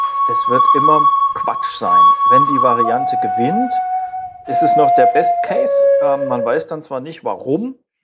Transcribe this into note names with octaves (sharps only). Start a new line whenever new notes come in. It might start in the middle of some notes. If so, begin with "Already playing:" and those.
Already playing: C#6
C#6
F5
F#5
F5
D#5
C#5